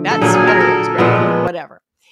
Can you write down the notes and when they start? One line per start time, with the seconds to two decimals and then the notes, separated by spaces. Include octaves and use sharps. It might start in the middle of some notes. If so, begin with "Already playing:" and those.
Already playing: D3 F3 A3
0.11 A4
0.22 A#2 F#3 A#3 G#4
0.34 G#4
0.47 A#4
0.60 A4
0.98 A#2 F3 G#3 B3